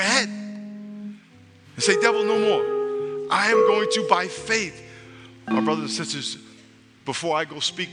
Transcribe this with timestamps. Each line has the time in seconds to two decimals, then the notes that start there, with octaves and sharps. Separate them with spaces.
0.07 G#3
1.82 G#4 A#4
3.52 A4 B4 C#6
5.48 A3 E4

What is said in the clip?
head and say, Devil, no more. I am going to, by faith, my brothers and sisters, before I go speak